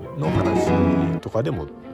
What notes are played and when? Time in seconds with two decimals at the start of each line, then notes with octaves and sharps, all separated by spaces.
0.23 A#2 F#3 A#3 D#4
0.34 C#4 E4
0.45 E4 G#4
0.55 D#4 F#4
0.66 F#2 E3 B3 E4 G#4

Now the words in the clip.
の話とかでも